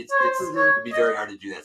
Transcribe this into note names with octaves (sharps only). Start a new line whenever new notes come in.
C#5
C5
C#5
D#5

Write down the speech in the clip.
It's, it's mm-hmm. it'd be very hard to do that.